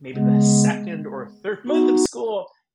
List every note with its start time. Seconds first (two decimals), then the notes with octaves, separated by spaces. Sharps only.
0.14 C#3 G#3 B3
1.68 B3 D#4 F#4